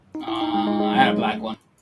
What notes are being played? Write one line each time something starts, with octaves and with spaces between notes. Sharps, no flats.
D#4
E4
D#4
G#3
G#3
G#3
F#3
G#3
A3